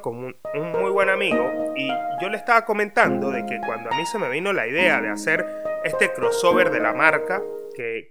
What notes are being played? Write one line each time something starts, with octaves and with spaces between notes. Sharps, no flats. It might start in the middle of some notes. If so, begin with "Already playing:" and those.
D#5
A#4
C5
A#3 D#4 D#5
D#5
F5
G#5
G#3 C4 F4
F5
G#5
A#5
G#3 C4 D#4 A#5
D#5
D#5
C5
A#4
A#3 D#4 C5
D#5
A#4
G#4